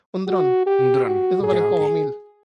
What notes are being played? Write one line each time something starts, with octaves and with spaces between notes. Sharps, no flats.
F#4
G4
F#4
G#4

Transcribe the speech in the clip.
Un dron, Un dron. eso vale Ya, como ok. 1000.